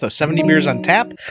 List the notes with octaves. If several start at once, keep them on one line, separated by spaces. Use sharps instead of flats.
C3
D#3
D4
D#4
F#3